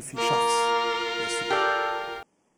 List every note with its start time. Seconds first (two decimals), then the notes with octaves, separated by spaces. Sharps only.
0.17 A#3 F4 A#4
1.50 G4 A4 D5